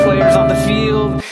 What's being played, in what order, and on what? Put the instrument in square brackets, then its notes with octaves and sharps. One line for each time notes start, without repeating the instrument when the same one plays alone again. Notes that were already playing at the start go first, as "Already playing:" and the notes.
Already playing: [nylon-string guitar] D2 C3 D#3 G#3 C#4 [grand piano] D5
[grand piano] E5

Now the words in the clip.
players on the field.